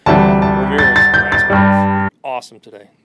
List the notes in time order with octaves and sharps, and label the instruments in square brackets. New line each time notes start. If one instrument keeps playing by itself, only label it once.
[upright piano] D2 C3 E3 G3 A5
A5
A6
A6
G6
A6
G2 G3